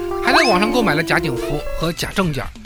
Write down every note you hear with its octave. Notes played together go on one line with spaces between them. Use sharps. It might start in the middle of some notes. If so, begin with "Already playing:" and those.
Already playing: F4 G4
G4
F4
F4
D4
C#4
D4
E4
F4
A#4
A4
E5
D5
C#5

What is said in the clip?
还在网上购买了假警服和假证件。